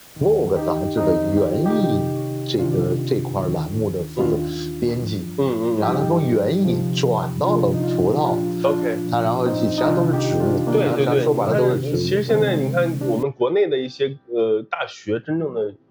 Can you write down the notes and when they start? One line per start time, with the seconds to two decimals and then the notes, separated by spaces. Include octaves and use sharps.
0.16 D#2 D#3
0.56 D#4 G4
0.97 D#2 D#3 C4 D#4
1.37 G4
1.52 F4
1.65 D#4 G4
1.78 C2 C3 D#3
2.58 C2 C3 D#3 D4 F4
3.39 D#2 D#3
4.20 D#2 D#3 D4 F4
5.01 G2 F3
5.82 G2 F3 D#4 G4
6.63 D2 C3 F3
7.43 D2 C3 F3 D4 F4
7.74 D#4
7.84 D4 F4
8.18 G4
8.24 C2 A#2 F3 D4 F4
8.65 D4 F4
9.05 C2 A#2 F3
9.46 C4 D#4
9.78 D#4
9.86 C2 C3 D#3 D4 F4
10.13 D#4 G4
10.40 D4 F4
10.67 C2 C3 D#3 A#3 D4
11.48 C2 C3 D#3
12.28 C2 C3 D#3 G#3 C4
13.01 D4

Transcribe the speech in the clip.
Vogue 杂志的园艺 这个这块栏目的负责 编辑，嗯嗯，然后他从园艺转到了葡萄，OK，他然后实际上都是植物嘛，对对对，说白了都是植物。其实现在你看我们国内的一些呃大学真正的。